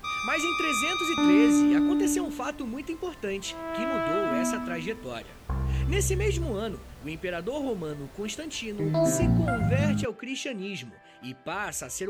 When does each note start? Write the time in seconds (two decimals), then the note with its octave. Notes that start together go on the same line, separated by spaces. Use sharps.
0.04 D6 D#6
1.18 D4
3.43 E4
4.26 B3
5.49 C2
8.79 D#3
8.94 E4
9.06 C3
9.21 A#1
9.48 F5
9.61 G#1
9.79 G#2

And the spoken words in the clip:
Mas em 313 aconteceu um fato muito importante que mudou essa trajetória. Nesse mesmo ano, o imperador romano Constantino se converte ao cristianismo e passa a ser